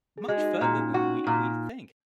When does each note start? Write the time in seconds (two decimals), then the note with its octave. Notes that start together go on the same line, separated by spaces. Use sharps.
0.18 G#4
0.28 G#3 F#4
0.37 D#4
0.45 F#4
0.61 A#2
0.73 D#4
0.78 C#4
0.89 C#4
0.93 D#4 F#4
1.27 A#2